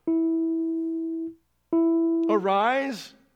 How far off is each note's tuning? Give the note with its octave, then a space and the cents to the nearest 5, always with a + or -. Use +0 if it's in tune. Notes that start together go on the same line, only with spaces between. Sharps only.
E4 -15
E4 +5